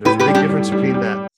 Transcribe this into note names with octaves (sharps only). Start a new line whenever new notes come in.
A2 G4 B4
G4 B4
G3
D4 G4
G3
G3
G3